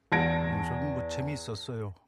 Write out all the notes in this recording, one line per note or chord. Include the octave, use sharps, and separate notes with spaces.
E2 A5 G#6 A#6 D7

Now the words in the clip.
어, 저는 뭐 재미있었어요.